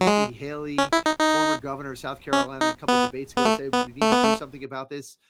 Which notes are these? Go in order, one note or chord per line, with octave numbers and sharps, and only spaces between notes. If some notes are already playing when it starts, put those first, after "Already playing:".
F#3
G#3
C#4
E4
D#4
D#4
C#4
D#4
B3
B3
A3
B3
A3
B3
A3